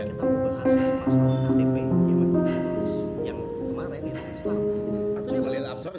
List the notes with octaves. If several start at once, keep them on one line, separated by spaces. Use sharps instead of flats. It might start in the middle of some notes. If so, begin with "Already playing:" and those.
Already playing: G#3 C5
C4
C4
C3
C3
F3
D#4
G#3
A#4
C4
D#4
G#3
G#3
C4